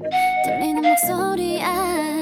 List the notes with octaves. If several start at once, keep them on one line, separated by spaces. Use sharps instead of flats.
F#5
F5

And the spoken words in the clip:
들리는 목소리에